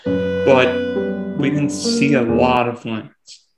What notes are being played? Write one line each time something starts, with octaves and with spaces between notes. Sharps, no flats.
F#2 B4
B3
G3
D3
A#3
E2